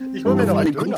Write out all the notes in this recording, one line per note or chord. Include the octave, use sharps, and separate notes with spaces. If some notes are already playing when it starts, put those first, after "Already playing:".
Already playing: C4
G1 G2 E3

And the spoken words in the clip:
Ich hole mir noch einen Döner.